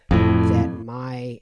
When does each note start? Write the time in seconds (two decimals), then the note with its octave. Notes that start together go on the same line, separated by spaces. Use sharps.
0.11 F2 A2